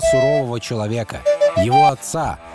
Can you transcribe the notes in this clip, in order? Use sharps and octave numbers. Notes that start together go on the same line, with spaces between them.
E5
D5
D5
E5
G5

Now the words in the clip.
сурового человека— его отца,